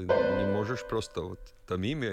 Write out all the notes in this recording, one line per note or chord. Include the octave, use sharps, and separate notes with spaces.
B4 C5 D5